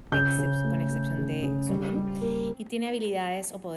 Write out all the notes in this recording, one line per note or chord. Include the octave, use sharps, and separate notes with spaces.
C#3 G6
C#3
A3
A3
C#3
C#3
G3
G3
A#3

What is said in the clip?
con excepción de Somun, y tiene habilidades o